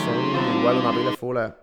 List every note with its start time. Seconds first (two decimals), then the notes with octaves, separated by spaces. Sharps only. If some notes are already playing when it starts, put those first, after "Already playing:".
Already playing: C3 D#3 F#3 A3 C#4 F#4
0.34 D3 D#3 G3 C4 F4
0.92 D#3 G#3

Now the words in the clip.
son igual una pila full.